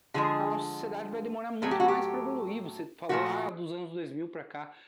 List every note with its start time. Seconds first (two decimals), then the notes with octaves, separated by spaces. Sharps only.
0.14 D3 F3 G#3 G#4
1.62 A2 F#3 A3 G#4
1.71 G4
1.80 F#4
1.88 G4
3.09 A#2 F3 A3 F#4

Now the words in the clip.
a nossa sociedade vai demorar muito mais para evoluir. Você falou, ah, dos anos 2000 para cá.